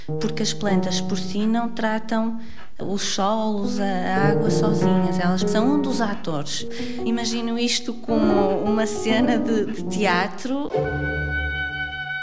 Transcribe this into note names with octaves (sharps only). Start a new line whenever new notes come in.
D#3
F#3
B3
D3
D#3
F3
D#3
F3
F#3
G#3
A#3
B3
F#4
D4
D#4
F4
F#4
G#4
G#4
F#4
B3
D4
D#4
F3
F#3
G#3
A#3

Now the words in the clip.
porque as plantas por si não tratam os solos, a água sozinhas, elas são um dos atores. Imagino isto como uma cena de, de teatro